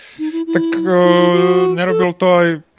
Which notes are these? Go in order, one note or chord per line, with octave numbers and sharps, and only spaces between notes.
D#4
E4
E4
E4
E4
F#4
A4